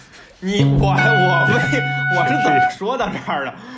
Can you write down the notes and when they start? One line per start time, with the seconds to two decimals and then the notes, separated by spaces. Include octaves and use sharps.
0.59 C#3
0.98 F#5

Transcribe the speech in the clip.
你我我为 我是怎么说到这儿的？